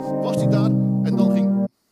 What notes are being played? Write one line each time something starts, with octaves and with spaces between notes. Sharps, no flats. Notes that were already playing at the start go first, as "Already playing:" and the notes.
Already playing: D3 G3 C4 D#4
C3 D#3 G3
A#2 G3 A#3